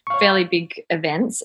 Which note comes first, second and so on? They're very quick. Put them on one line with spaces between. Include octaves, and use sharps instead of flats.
C#6 F5 C#5